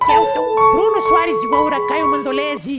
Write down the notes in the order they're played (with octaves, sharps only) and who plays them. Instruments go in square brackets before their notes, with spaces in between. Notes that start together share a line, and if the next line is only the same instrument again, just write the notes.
[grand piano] B5
[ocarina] A4 [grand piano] A5
[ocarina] C#5
B4
A4
[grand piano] C#6
C#6
B5
[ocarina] G#4
[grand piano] C#6